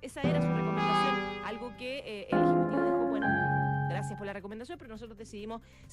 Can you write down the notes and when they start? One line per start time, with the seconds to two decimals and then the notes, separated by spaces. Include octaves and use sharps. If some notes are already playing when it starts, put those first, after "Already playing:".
0.24 E3 G3 B3
0.77 G#4
2.32 E3 G#3 C4 D4 F4
2.73 C#4 F4
3.22 F#2 C#3 G#3 G5 G#5 G6